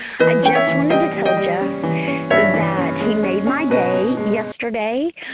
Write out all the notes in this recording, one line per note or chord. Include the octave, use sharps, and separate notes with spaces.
E3 B4 D#5
C#4 G5
C#5 E5
E3
G3 D#5 G5
G3
D#5 G5
G3
C#4
E3
C#4
G2 C#5 E5
E3
C#4
G#3
C#4
C#4
B2 B4 D#5
B2
G#3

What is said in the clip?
I just wanted to tell Jeff that he made my day yesterday